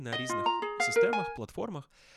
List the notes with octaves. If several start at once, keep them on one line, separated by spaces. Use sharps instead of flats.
D#5
F4
A#5
G#4
F5
A#4
G#5